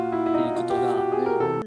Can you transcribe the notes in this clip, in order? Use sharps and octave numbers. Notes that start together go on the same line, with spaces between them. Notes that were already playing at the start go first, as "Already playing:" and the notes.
Already playing: A#2 F4 F#4
E4
E4
D#4
E4
B2 F4
G4
F#4
G4
G#4
A#4
C3 E3 A4